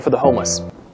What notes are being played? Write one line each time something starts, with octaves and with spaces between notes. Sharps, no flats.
F2 B4 D5